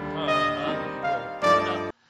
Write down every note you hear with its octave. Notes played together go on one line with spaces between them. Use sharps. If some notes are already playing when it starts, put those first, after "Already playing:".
Already playing: D#2 D3 G3
D#5
D#3 G3 C4 D#4 A#4
F5
G2 F3 A3 D#4 D5